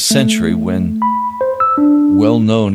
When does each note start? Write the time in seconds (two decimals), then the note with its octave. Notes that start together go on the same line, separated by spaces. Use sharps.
0.11 A3
1.02 B5
1.41 C5
1.60 E6
1.78 D4